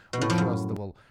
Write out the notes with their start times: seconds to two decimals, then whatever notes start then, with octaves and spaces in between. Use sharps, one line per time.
0.13 B2
0.21 A2
0.30 F2
0.38 F#2